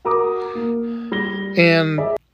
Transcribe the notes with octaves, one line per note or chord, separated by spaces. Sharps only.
F#4 A#4 A#5 D6 D#6
A#3
G3 A#6 G7
G#4 D5 E5